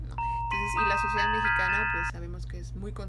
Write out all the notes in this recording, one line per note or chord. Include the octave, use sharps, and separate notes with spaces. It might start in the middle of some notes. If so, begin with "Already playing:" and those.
A#5
C6 B6 D#7
A#5 D#6 G6 E7
A#5 G#6 A6 F#7
F6 G6 G#6 B6 D#7
G6 A6 D#7 E7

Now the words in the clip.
¿No? Entonces, y la sociedad mexicana, pues sabemos que es muy